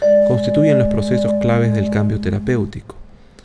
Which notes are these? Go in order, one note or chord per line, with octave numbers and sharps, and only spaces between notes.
G#3 D5